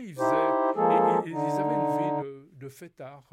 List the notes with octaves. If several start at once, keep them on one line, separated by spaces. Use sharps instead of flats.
D#4 E4 G4 C5
F3 G#3 A#3 G#4 A4
D3 D#4